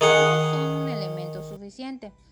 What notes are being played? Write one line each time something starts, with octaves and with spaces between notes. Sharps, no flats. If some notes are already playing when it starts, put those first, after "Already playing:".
D#3 G#4 F#5